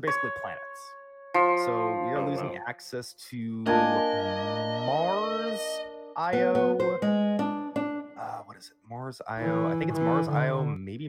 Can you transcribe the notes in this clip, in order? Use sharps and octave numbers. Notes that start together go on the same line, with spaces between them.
C#5
F3
A#3 D4 F4 A#4 D#5 G#5 A5
B3
B3
C5
G#3
D4
D4
E3
E3
D3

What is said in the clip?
basically planets. So we are Oh, losing wow. access to Mars, Io. Uh, what is it? Mars, Io. I think it's Mars, Io, maybe